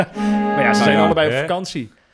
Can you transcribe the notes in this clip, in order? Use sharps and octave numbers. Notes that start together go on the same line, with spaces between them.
G#3 A#3 C#4 G#4 D#5